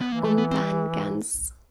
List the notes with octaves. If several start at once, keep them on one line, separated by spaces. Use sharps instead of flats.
B3
E3 A#3
A3
B3
C4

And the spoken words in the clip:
um dann ganz